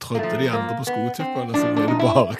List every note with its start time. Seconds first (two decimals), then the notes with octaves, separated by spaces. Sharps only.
0.15 A#3
0.18 A#2 F3 A3
0.53 A#3
0.87 B3
1.20 C4
1.54 A2 F3 D4
1.76 D4
1.88 D#4
1.99 E4